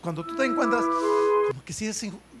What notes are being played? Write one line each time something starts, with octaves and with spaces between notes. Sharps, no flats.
E4 E6
B4 D6
G#4 C6